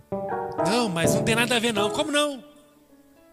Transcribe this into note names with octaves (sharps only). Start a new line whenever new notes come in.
G3
F#4 A#4 G5 G#5
D#4 E4 A#4 E5 G5 G#5
B2 D3 E3 G3 A3 C4
E4 G#4